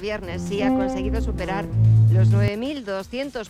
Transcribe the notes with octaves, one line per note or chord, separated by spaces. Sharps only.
F2
C4
B1
E3
A1
A2